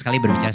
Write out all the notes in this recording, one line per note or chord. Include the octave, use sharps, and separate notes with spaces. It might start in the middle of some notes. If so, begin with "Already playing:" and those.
A#5
A2 F3 C4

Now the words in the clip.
sekali berbicara